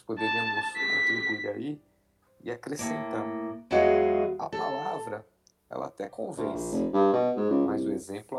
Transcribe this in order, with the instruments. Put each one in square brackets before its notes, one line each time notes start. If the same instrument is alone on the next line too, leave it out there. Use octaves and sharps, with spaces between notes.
[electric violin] A5
B6
[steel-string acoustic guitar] A2 A#3
E2 F#3 G#3 F4 F#4 D#5
A4
[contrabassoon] D2
A#1
F1
G2
B2
G#2
C#2
C2